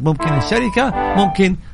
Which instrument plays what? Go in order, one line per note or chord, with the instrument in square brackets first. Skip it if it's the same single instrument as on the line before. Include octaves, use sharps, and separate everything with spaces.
[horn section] D3 A3 E4 [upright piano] C6
[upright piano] B5
[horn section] G2 D3 G3 B3 D4 [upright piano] G5
[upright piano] F5
G5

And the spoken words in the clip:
ممكن الشركة ممكن